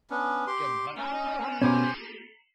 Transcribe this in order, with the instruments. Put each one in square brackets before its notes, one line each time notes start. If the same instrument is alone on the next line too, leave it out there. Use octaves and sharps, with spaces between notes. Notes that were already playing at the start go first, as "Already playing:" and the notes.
[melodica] B3 C#4 D4
G4 C6
C#4
[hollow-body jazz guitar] B2 C#4 [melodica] G4 C5 G#5